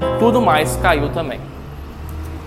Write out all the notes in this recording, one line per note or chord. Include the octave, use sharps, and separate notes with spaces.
B2 G#3 C4 E4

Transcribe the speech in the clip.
tudo mais caiu também.